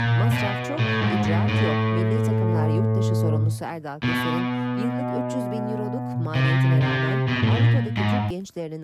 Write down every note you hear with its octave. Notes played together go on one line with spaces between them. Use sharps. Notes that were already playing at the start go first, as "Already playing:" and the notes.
Already playing: A#2
B2
A2
G#2
G#2
A2
B2
C3
C3
B2
A2
A#2
G#2